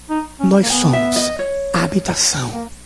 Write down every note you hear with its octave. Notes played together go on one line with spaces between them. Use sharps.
D#4
C#4
A#3
B3 G#5
E5
D#5
C#5
A#3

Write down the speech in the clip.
Nós somos a habitação